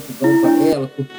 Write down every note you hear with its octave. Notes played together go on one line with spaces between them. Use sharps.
E4
D4